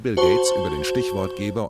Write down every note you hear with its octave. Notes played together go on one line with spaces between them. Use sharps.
F#4 C5 A5 C#6 G7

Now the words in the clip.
Bill Gates über den Stichwortgeber